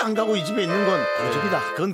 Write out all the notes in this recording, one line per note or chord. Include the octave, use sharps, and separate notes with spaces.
D#4 E5
A4 B4 C5 D5 D#5
G#3 F4 A4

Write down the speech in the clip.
안 가고 이 집에 있는 건 고집이다. 네. 그건